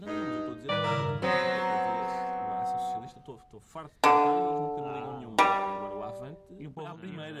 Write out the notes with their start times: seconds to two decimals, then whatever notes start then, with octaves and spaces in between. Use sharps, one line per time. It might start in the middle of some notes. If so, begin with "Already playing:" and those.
0.05 G2 D#4
0.69 A2 D#3 G3 A#3 B4 D5
0.84 C#3 E4 A#4 F5 A#5
0.99 G2
1.22 F#3 B3 C4
4.04 D3
5.39 G3